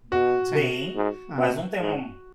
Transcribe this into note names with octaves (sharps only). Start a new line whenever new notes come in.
B2 F#4
G#2
B2
G#2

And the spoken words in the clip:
Sim. bem, Aham. mas não tem uma.